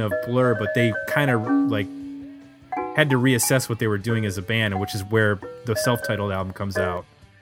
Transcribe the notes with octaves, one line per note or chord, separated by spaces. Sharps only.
E4 B4 D#5
D#5
C#5
D#5
D#5
C#5
D#5
F#5
C#4 E4 G#4 B4
F#5
D#4 F#4 B4 G#5
A5
G#5
E4 A4 C#5
F#5
E4 B4
D#5
C#5
C#5
F#4 A4 C#5 D#5